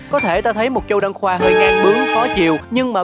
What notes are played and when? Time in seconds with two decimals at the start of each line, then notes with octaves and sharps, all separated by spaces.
0.18 D7
1.40 D#4 A4 G#5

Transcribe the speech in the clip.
Có thể ta thấy một châu đăng khoa hơi ngang bướng khó chiều nhưng mà